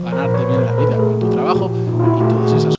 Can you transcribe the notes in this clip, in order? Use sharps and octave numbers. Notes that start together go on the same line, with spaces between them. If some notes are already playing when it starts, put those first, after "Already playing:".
Already playing: F3
A#4 C5
A#2
B4 C#5
A#2 A#4 C5
A#4
A4 B4
A3 B4
G#4 A#4
F3 F#4 G#4
A#2 F4 G4
A#2 D#4 F4
F4
E4 F#4
A3 F4 G4
F#4 G#4
D#3